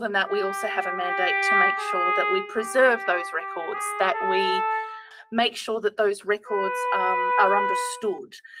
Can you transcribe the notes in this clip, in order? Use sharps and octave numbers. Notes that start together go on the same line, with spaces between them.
G4
G4
G#4
G4
G4
G#4
A4
B4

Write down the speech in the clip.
than that, we also have a mandate to make sure that we preserve those records, that we make sure that those records um, are understood.